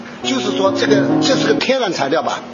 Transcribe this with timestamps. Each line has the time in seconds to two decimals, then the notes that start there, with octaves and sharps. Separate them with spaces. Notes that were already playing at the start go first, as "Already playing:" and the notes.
0.23 B2 F#4
0.45 C#4
0.66 A#2
0.87 C#3 A#3
1.09 D#3 F#4
1.31 D#3 C#4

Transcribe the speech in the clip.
就是说，这个这是个天然材料吧？